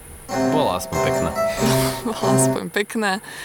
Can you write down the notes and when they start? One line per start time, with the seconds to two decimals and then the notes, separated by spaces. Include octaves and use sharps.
0.29 C3 F#3 C4
0.93 C3 F#3 C4 C5
1.14 D5
1.36 E5
1.57 C3 F#3 C4 D5
2.21 C3 F#3 C4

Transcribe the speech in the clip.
bola aspoň pekná. bola aspoň pekná,